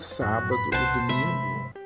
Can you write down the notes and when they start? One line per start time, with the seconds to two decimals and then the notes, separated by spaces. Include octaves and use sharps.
0.21 F#2 A2 F#4
0.52 B5
0.72 C2 C5 F#5 A5
1.09 C3 G#3 A3 E5 B5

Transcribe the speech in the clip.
sábado e domingo